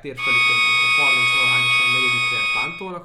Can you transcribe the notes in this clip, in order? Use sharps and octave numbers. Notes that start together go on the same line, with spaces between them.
C#6 D#6